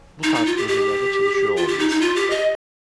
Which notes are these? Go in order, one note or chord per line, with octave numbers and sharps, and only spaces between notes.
D#4
D#4
F4
G4
G4
F4
G4
D#4
D#4
F4
G4
D#5